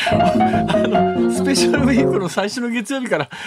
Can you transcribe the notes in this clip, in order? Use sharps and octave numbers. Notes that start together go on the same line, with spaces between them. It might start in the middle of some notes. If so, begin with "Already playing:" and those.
F5
A1 D#5
F5
D#5
A2 F#3
F#4 F#5
A1 F5
A2 F#3 D#5
F#2 F5
F3 A#3
F#2
F3 A#3
D#2
C#3 F#3 C4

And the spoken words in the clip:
の、スペシャルウィークの最初の月曜日から、